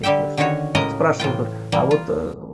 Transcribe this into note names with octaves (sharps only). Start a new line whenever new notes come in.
D3 G3 G4 E5 G5
D3 D#3 C#4 D#4 F#4 C#5
A2 C#3 G#3 A#3 A#4 D#5
A2 E3 F4 G5
E3 G3 A#3
F4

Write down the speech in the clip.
них вышли? Спрашивают тут, а вот э,